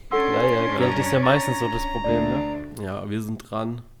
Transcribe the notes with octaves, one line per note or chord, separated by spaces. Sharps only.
C#4 D4 A4 F#5 C6 E6
G#5
A#5
A#5 C#6 A6
D2 D4 D5